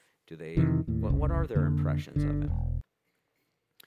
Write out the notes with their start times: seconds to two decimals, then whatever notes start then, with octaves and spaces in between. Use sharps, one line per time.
0.57 F2 C3 D#3 E3
0.87 D#2 A2
1.10 F1 C2 C#3
1.55 F2 D3 A#3
2.16 G1 D3
2.48 E1